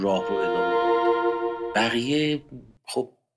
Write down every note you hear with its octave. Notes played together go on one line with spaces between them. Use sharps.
F4 A#4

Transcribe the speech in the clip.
راه رو ادامه داد. بقیه خب